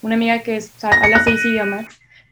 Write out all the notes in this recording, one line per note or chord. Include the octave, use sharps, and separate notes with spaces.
A#6
C#7
F#6
D#7